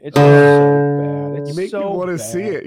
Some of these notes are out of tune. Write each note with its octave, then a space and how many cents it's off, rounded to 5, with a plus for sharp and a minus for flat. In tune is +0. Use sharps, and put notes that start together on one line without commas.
D3 -40